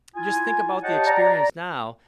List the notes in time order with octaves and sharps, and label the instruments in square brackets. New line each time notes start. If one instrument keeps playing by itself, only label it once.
[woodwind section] E4 F4 G#5
G4 C#5 D#5 F#5 G5 A5
D5 A#5